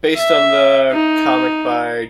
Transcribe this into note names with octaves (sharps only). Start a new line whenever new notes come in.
E5
D#4